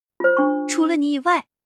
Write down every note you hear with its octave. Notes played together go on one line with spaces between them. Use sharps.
F4 C5
D4 C#6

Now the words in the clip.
除了你以外，